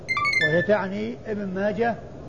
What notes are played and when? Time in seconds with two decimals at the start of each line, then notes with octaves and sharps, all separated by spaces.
0.09 C7
0.17 D6
0.25 C#7
0.33 C7
0.41 A6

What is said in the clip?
وهي تعني ابن ماجه